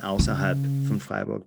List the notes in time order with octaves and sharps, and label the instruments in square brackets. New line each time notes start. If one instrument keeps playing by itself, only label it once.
[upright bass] C#3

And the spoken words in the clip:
außerhalb von Freiburg,